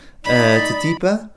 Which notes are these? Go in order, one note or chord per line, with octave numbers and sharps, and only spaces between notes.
D#4 D5 B5